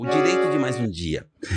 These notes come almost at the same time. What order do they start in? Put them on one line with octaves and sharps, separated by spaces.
C#4 F#4 D5 G#4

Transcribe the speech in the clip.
o direito de mais um dia.